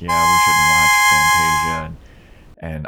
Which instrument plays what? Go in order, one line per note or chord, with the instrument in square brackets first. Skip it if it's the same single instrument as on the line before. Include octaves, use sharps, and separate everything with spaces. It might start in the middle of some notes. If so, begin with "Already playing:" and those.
[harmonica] G#5 C6